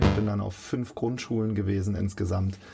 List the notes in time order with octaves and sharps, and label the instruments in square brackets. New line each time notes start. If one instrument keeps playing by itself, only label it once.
[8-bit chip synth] D2 G2